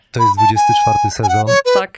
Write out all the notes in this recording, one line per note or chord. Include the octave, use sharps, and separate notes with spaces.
B5
A5
G#5
G#5
F#5
C#5
B4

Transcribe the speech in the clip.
To jest 24 sezon. Tak.